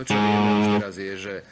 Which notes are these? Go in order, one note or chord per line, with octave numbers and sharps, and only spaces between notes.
G#2